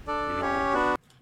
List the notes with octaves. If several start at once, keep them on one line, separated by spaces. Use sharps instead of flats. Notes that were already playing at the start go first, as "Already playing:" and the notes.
D4 A4 D5
C#4 G4 C#5
B3 D4 F#4